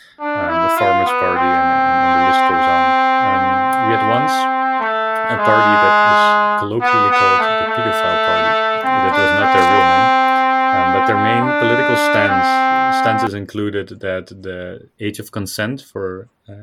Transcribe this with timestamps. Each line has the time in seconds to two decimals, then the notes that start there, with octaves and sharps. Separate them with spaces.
0.20 D4
0.48 E4
0.77 F4
1.05 B3
1.35 C4
2.50 C4
4.80 A3
5.38 G#3
6.81 B3
7.11 B3
7.39 A3
7.67 A3
8.83 C4
9.11 D4
9.41 C4
11.13 C4
11.41 D4
12.28 C4